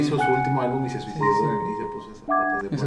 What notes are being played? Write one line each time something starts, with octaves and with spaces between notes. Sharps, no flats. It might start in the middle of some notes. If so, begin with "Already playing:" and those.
F#5 G#5 F#6 C#7
G#4 A#5 C6 A#6
D4 E5 F#5 D6 G#6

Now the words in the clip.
hizo su último álbum y se suicidó sí. y se puso esas patas de puerco.